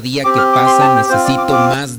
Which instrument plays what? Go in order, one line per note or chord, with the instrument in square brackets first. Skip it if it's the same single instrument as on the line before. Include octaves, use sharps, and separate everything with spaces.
[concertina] C4 G4 D6
F6
D6
C6
A5
G5
C4 F4 C5
D5
D6
D6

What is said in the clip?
día que pasa necesito más